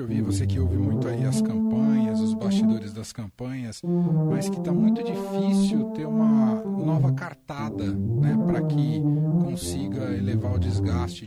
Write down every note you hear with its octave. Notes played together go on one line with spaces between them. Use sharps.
A2
G2
G2
F2
G2
A2
C3
A#2
C3
A3
A3
G3
A3
F3
D#3
G3
G3
F3
F3
A3
A#3
G3
A3
G3
D#3
C3
A2
G2
G2
G2
A#2
D3
A3
F3
D#3
D3
D#3
D3
D#3
F3
F2
G2
A2
G2
G2
A2
G2
F2
G2
G2
F2